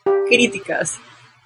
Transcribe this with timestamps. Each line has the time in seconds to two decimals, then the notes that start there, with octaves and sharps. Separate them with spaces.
0.06 G4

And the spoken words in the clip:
críticas,